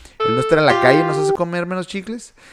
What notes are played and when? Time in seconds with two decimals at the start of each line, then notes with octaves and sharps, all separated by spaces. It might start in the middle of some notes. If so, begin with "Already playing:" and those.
0.20 A4
0.70 F4 G4